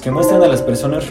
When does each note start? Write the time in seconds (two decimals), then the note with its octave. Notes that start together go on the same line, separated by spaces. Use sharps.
0.12 F#4
0.18 C5
0.23 D#4
0.29 D5
0.34 C5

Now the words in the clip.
que muestran a las personas